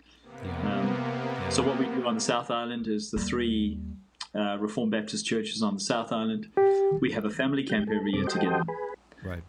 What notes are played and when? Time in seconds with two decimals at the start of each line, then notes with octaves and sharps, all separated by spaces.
0.21 C3 A#3 B3
3.16 D#2 G3
6.57 G4
7.70 G3 G6
7.87 A3 A4
8.13 F#2 C3 C4 A4 D6
8.27 F#4 G4 A4 C5 D#5 G5
8.68 G#4 B4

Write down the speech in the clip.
Yeah. Um, yeah. So what we do on the South Island is the three uh, Reformed Baptist churches on the South Island. We have a family camp every year together. Right.